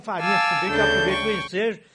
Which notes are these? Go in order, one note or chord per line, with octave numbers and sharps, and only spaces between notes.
F5 G#5 A5 D6 E6 F6
D2 C#3 D4 A4 G6
G5 C#6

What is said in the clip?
farinha também que eu aproveito o ensejo